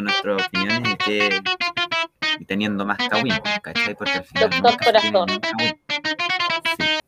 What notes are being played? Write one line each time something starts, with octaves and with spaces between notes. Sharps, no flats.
G4
F#4
F4
E4
F#4
F#4
F#4
G4
F#4
F4
F4
E4
D#4
B3
A#3
A3
G#3
A#3
C#4
C#4
C4
B3
D#4
E4
F#4
E4
D#4
D4
D#4
F4
F#4
F4
E4
E4
D#4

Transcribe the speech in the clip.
nuestras opiniones y que y teniendo más kawin, pues, ¿cachai? Porque al final Doctor nunca se tiene Corazón. ni un kawin. Sí.